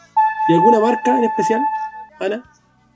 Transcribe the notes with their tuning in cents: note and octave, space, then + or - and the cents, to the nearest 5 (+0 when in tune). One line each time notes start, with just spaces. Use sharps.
A5 -15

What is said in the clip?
¿Y alguna marca en especial, Ana?